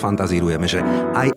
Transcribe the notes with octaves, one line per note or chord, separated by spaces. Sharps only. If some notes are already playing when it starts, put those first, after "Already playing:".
Already playing: G2 E3 A3
F#2 E3 B3 E4